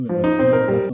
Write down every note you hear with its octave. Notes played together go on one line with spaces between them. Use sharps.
F3
D#4
C4
A#4
G3